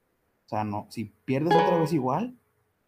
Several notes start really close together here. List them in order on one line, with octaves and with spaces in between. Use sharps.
G#4 B4 F#3